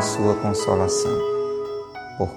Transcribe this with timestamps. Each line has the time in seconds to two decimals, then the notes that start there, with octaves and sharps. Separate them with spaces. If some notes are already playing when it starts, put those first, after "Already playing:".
Already playing: A2 G#3 C#4 E4 B4
0.23 A4
0.59 G#4